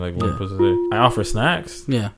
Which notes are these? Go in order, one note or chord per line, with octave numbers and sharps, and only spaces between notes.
D#6
F4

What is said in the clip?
Like what I'm supposed to say? I offer snacks, Yeah.